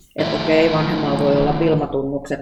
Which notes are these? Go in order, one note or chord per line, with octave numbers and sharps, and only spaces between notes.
D#3 F3 A3 E4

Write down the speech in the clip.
Että okei, vanhemmalla voi olla vilmatunnukset,